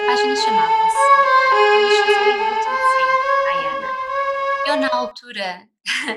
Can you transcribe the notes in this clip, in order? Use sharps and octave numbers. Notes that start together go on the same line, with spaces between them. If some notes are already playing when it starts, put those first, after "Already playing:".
Already playing: G#4
A4
C#5
C5
G#4
A4
C5
C#5
C5
C#5
C#5
D#5